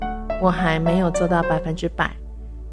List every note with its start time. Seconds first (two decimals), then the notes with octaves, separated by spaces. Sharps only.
0.01 A3 F#5
0.30 E5
0.44 F#3
0.58 F#5
0.86 F#3 E5
1.14 D5
1.28 F#3
1.43 C5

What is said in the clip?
我还没有做到百分之百，